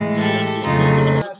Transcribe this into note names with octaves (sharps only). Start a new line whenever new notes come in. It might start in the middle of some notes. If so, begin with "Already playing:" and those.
Already playing: A2 E3 G#3
G4 A4
F2 C#3 F#3 A3 D#4 F4